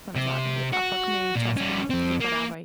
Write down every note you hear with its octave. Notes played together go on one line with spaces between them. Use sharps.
C3
F#4
A#2
G3 C#4
F2 C4
A#3